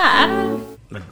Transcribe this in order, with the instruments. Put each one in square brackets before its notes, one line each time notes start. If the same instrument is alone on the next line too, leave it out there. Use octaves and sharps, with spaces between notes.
[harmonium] A2 F#3 A3 C#4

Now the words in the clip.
I don't know.